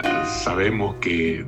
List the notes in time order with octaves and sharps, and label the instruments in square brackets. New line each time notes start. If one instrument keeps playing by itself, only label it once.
[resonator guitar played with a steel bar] D#4 F4 F#4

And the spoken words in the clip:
sabemos que